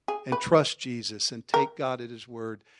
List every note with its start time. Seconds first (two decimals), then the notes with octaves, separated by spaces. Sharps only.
0.08 G#4
0.32 B4
1.54 A#4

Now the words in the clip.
And trust Jesus and take God at His word